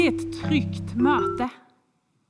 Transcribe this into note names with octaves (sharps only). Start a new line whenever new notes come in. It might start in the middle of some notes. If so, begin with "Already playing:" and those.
Already playing: G2 E4
G2 E3 G3
F4
G4